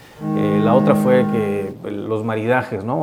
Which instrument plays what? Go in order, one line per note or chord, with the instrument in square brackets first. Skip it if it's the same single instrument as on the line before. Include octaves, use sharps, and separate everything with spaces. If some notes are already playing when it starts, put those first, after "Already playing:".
[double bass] D#3 G#3